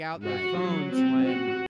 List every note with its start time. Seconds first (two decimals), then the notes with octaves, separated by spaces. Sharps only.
0.23 F#4
0.59 F#3
0.93 C4
1.25 F#4